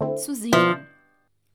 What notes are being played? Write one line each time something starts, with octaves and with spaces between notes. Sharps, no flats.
D3 A3 C4 E4
B2 F3 B3 E4